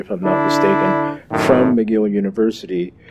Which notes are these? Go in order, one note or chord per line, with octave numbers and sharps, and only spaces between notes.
D3 D4 E4
F#2 A2 D#3